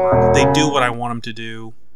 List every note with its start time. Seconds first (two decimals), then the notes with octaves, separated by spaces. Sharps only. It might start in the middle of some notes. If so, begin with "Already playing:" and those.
Already playing: F#3
0.12 E1
0.39 C#3